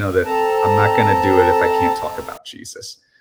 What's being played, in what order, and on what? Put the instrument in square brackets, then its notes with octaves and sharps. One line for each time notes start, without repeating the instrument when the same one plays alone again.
[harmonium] C4 A4 A5 A#5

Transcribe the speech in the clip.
to know that I'm not going to do it if I can't talk about Jesus.